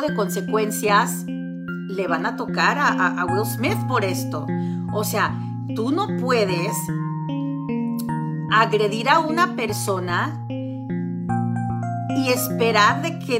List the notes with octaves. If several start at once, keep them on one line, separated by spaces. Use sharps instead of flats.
F3 G6
C4
F3
C4
F3 F6
C4
F3
C4
A#2 G#5
A#2
C4
F3
A#2 G#5
A#2
C4
F3
D#3 A#5
C6
A#5
D#3
C#4
A#3
D#3 A#5
D#3
C#4
A#3
A#2 G#5
A#2
C4
F3
A#2 G5
G5
A#2
F5
C4 F5
D#5
F3
C3 F5